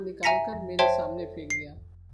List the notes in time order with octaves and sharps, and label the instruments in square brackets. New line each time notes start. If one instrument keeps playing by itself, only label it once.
[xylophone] E5 G#5 A#5 A#6 B6 C#7
C5 C#5 E5 G5 A5 C6
C7